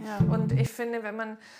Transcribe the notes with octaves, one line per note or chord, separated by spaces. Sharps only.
D3 F3 A3
C3